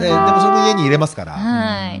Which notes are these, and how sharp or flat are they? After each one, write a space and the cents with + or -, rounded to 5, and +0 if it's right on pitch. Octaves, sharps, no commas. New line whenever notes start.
E4 +0 G4 -10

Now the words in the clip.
ででもその分家に入れますから、はい。